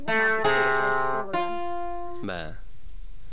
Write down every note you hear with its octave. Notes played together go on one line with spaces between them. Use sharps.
A3
C3 G#4
F4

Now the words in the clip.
បានទៅពាក្យចេះស្រួលហើយបាទ